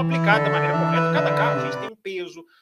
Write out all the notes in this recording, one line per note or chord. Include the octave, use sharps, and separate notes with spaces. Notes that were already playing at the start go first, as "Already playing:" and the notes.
Already playing: E3
E4
D3 A4
D4
E3 E5
B4
D3 E5
B4
C3 D5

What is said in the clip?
aplicar da maneira correta. Cada carro, gente, tem um peso,